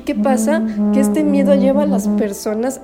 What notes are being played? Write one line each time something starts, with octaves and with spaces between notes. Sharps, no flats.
G#3
A3
G#3
G#3
G3
G#3
G3
G#3